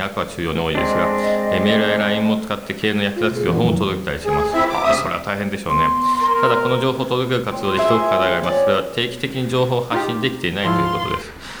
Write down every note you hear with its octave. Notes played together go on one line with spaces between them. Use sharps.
G#3 C4 D4 D#5
F4
B2 G#3
A#2 E3 A#3 B3 D4
F2 D3 E3 F#3
G#4
C4 E4 E5
D6
D2 C3 E5 D#6
B3 C6
A#4
A#2 C4
G#4 E5
B3 C#4 C#5 D5
D#4 F4 G4
G#2 F3 E4 F4 C6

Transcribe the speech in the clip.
200は中央に多いですが、メールや LINE も使って経営の役立つ情報も届けたりしてます。ああ、それは大変でしょうね。ただ、この情報を届ける活動で一つ課題があります。それは定期的に情報を発信できていないということです。